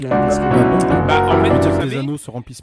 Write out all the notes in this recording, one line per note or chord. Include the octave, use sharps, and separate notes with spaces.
C#2 D4 F#4
F#4
B2 F#3 C#4 E4
F#1 D4 F#4
F#4 A#4
F#2 E3 E4 G4
D4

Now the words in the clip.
là, parce que... Ah bon Bah en fait, Tu veux dire vous que tes savez, anneaux se remplissent